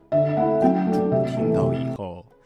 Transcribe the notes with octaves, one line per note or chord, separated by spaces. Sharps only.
D3 E5
A3 E4 F#5
F#3 G5
A3 D4
C3 E5
E3 A3
C3